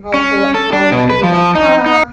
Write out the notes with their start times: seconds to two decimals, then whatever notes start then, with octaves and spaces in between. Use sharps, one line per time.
0.14 C#4
0.54 A4
0.73 D4
0.92 B2
1.10 B4
1.23 F3
1.55 D#4
1.86 D#4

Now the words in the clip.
how, how to be the top,